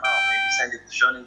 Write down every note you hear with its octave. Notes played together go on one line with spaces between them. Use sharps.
G5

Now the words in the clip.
know. Maybe send it to Shonen